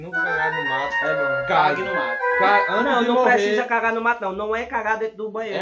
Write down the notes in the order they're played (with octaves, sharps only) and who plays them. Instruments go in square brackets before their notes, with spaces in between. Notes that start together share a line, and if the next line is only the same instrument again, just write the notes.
[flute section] E4 [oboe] F#5
[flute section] A4 [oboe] G5
[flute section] A#4 [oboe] A5
[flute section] B4 [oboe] A#5
[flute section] C#5 [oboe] A#5
[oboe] B5
A#5
F5
F5
F5
F5
F5
[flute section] C5 [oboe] F#5
[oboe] G5
G#5
G#5
[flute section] B4 [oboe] G5
[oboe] G#5
G#5
G5
[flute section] B4 [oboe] F#5
[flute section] A#4 [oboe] G5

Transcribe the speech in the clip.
nunca cagar no mato, É bom. Cague cague. no mato. Ca... Antes não, de não morrer, precisa cagar no mato, não. Não é cagar dentro do banheiro.